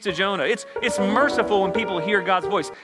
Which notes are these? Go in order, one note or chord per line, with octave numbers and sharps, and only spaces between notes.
C#5
A#4
D4
B3
C#4
E4
F#4
E4
D4
G4
A#4
G4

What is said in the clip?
to Jonah. It's, it's merciful when people hear God's voice.